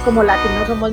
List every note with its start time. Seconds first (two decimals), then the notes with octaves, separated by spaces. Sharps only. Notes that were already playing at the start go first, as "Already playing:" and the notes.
Already playing: B3 D4 F#4
0.28 D#4 D#5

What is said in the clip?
como latinos somos